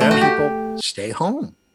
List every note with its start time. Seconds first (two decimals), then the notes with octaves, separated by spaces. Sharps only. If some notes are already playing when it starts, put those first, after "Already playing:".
0.01 A3
0.11 F#4
0.21 G4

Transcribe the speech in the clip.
Yeah. people stay home